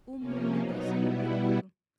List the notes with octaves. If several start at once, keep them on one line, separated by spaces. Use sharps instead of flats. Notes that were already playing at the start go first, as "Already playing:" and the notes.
C3 F3 A#3 C#4
B2 F#3 B3 D#4
B2 G3 B3 E4